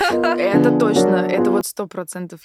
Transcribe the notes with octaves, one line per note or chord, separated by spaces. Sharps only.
B3 F4 A#4 D#5
D3 F3 B3 D4 G#4
F#3 D4 F#4 A#4
B3 F4 G#4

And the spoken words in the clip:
Это точно, это вот сто процентов.